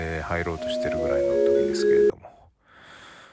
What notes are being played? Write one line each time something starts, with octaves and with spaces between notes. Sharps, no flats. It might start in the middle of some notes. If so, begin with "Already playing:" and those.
Already playing: F5
F#4
F#4
F#4
B3 D#5
F4
F5
F4
B4
F4 C#5
A#3
G#4
F4
G#3 F#4
G#3
G#4
G#3